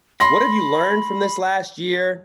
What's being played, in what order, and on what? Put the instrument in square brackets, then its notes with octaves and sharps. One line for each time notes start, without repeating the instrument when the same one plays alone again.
[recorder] B5 [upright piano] C6 A#6